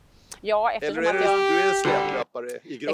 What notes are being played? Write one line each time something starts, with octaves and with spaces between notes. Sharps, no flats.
G4
D3 G3